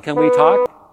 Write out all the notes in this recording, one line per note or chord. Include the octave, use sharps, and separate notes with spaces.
B3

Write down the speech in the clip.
Can we talk?